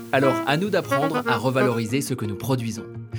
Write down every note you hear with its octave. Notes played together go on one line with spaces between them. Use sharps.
E4
C#4
C#4
B3
A#3
G#3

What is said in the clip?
Alors à nous d'apprendre à revaloriser ce que nous produisons.